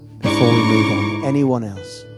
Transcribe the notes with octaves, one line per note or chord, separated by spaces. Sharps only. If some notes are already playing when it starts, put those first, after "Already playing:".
G#2 C#4 D4 E4 D5 A#5 C#6 D6